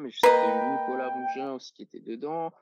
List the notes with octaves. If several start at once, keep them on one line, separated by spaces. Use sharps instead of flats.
A#3 B4 D#5 G5